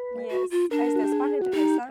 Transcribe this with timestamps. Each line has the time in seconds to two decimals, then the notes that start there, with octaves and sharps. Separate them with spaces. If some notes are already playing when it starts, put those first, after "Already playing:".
Already playing: B4
0.31 F#4
0.51 F4
0.71 D4 A#4
0.96 F#4
1.04 G4
1.12 G#4
1.42 F#4
1.53 D#4 G4